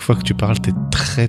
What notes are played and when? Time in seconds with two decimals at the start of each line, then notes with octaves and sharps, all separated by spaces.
0.12 C#2 B2 F#3
0.43 C#2 B2 F#3
0.65 F#3
0.75 C#2 C#3 G#3
1.08 C#3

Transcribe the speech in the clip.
fois que tu parles, t'es très